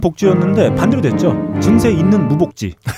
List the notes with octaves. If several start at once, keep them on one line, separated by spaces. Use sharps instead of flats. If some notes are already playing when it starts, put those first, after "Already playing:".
G#2 D#3 G3
G2 D3 G3 C4
D2 D3 F3 G#3 D#4
G2 D3 G#3 D4 F4
D3 G#3 D4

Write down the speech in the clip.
복지였는데 반대로 됐죠. 증세 있는 무복지.